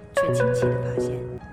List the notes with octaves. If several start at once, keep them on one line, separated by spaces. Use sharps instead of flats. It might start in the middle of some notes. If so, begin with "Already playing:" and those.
C#5
B2
B4
B2 B4
B2